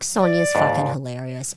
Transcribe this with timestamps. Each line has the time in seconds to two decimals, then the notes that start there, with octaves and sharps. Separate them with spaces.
0.22 D5
0.55 D#2 G#2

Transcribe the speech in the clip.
Sonja's fucking hilarious.